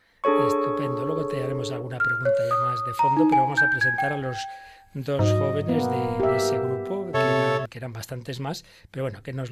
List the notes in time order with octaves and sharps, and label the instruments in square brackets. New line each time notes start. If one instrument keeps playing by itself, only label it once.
[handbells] D4 G#4 A4 C#5 C#6
[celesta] F6
C#5
D#6
A#5
D#4
G#5
G6
G#6
G5
[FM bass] G#2 [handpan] F#3 [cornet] D#5
[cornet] A#3 [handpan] B3
[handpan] G4 E5
[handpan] C3 [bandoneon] A4 C#5 [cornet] E5